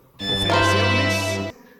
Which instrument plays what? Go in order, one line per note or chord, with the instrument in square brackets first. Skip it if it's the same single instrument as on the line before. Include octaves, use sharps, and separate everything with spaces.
[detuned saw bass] G2 [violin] A6
[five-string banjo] F3 A#3 C5 [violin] E4 E5